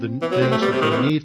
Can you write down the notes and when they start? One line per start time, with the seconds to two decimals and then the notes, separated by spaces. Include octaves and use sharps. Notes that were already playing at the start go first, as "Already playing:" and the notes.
Already playing: C4
0.21 E3 B3
0.32 F#3
0.41 A3 C4
0.51 A3
0.62 G3 B3
0.71 C3
0.81 D#3
0.91 E3
0.94 C4